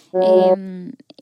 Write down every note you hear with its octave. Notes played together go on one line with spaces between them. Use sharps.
F#3
F#3